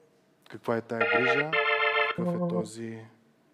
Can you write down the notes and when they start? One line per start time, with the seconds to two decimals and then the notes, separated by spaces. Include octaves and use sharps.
1.01 A#4 D#5 F5 G#5
1.53 A4 D5 F5 A5 C6
2.18 F3